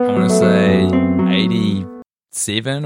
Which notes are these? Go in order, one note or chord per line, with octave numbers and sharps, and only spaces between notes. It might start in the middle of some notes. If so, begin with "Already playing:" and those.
Already playing: B3
F#3
A3
F#3
F#2
C4
F#3